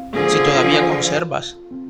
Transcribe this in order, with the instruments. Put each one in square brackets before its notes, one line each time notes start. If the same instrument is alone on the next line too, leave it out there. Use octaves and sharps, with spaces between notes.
[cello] D3 F3 [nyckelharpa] G#4